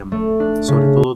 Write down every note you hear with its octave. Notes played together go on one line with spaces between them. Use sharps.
A3
D4
C#3